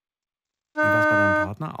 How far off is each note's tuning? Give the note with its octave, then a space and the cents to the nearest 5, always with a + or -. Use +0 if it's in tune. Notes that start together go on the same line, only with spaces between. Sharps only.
D#4 -30